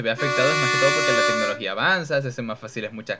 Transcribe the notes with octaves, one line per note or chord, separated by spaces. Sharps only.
D4 F#4 D5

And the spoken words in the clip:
ve afectado, es más que todo porque la tecnología avanza, se hacen más fáciles muchas